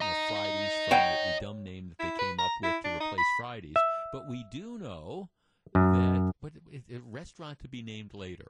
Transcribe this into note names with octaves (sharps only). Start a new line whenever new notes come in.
D#5 A#5
C#5 F#5 G5
E4
B4
A#5
E4
D4
D#4
B5
E5
F#2